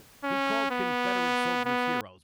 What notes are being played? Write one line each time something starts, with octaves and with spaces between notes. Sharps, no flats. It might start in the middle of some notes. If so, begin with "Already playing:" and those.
C#4
B3
B3